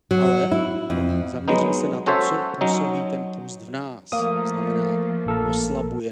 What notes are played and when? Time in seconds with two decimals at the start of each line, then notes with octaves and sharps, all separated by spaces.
0.11 F#3
0.51 E4
0.90 F2
1.48 F#3 G#3 B3 D#4
2.06 C#4 F#4 A4 C5 C#5 E5
2.61 F#3 C#4 D#4
4.12 F3 A3 A#3 D#6
5.26 A#1 A4 A#4